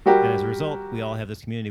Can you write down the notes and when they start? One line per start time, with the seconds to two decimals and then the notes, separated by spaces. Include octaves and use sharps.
0.06 G3 F#4 G4 A#4